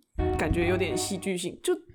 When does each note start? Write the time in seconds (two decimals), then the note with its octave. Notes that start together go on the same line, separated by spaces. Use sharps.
0.18 E2 D#4 F#4
0.34 F#2
0.50 G2
0.62 F#4
0.66 E4 G4
0.90 D#4 F#4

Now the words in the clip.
感觉有点戏剧性，就